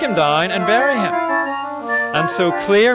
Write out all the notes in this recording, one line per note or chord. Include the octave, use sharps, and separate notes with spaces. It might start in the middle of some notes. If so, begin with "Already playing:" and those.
Already playing: D4 F5
A3
A3
A3
F5
F4 E5
C#4 D5
F4 E5
E4 F5
C#4 A5
C#4 A#5
D4
A#3
D5
A#3
F4 C#5
F4 A#4
D4 G4